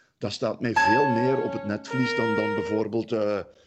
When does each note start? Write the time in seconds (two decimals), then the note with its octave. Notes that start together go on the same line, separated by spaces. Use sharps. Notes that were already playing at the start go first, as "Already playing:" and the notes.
0.76 C#4 A5 G#6
1.88 A#4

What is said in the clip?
Dat staat mij veel meer op het netvlies dan, dan bijvoorbeeld